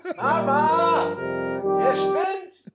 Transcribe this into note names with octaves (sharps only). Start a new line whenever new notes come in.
A#2 G3
G2 F3 A#4
F2 C3 G3 A#4
F2 D#3 G3 G4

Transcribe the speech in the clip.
Mama! Der spinnt!